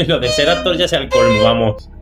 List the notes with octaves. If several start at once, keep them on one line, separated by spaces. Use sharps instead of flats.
D#5
C5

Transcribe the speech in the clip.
Lo de ser actor ya sea el colmo, vamos.